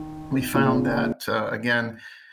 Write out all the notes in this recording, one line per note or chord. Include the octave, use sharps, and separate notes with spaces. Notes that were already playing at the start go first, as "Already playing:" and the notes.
Already playing: D#3
A#2 C#3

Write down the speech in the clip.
we found that uh, again